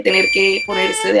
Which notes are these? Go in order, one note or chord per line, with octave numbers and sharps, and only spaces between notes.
D7
A4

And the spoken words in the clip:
tener que ponerse de